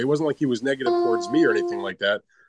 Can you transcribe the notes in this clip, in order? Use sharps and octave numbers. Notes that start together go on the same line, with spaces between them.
F4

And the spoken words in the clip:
It wasn't like he was negative towards me or anything like that.